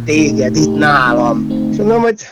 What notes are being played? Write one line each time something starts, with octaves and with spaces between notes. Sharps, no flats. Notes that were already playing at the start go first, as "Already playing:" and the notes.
Already playing: A#2
A3 D#4 G4
A#2
A3 D#4 G4
D3
A3 C4 D#4
D3
A3 C4 D#4
D3